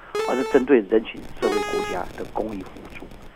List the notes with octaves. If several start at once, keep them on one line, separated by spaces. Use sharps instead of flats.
G#4
A4
F#4
G#4